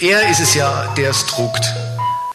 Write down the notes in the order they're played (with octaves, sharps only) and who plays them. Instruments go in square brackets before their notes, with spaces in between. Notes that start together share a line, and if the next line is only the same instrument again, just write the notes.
[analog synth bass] G#2 [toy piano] G#5
[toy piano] F#4
B4
A#5
C#6
E5
[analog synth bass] A#2 [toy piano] F#5
[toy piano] B4
B5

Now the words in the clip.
Er ist es ja, der es druckt.